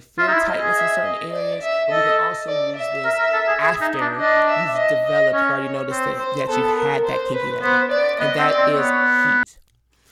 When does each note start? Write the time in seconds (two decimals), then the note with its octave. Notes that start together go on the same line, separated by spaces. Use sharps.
0.19 F4 E5
0.28 D#4
0.33 E4
0.47 D#5
0.62 G#4
0.77 E5
1.04 D#5
1.33 D5
1.62 E5
1.90 A4 D#5
2.48 D5
2.76 E5
3.05 A#4
3.19 A#4
3.33 A4
3.48 G#4
3.62 G#4
3.81 D#4
4.00 D4
4.19 D4 D#5
4.48 E5
4.76 D#5
5.05 D#5
5.33 C#4 C#5
5.62 C#5
5.91 C4 C5
6.19 C5
6.48 B3 A4
6.76 A#4
7.05 C5
7.34 B4
7.62 B3 C5
7.91 D5
8.19 B3 D#5
8.39 C4
8.48 D5
8.58 C4
8.76 B3 C#5